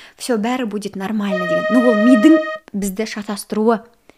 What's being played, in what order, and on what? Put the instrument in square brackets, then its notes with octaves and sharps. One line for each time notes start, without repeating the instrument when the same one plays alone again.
[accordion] D#5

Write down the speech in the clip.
все бәрі будет нормально деген. Но ол мидың бізді шатастыруы.